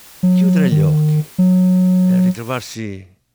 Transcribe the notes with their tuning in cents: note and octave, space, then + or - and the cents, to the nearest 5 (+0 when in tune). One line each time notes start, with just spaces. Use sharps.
F#3 -25
D#3 -35
F#3 -15